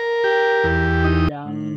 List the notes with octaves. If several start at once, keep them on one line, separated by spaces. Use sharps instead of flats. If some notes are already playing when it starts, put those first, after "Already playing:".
Already playing: A#4
G4
E2
D#4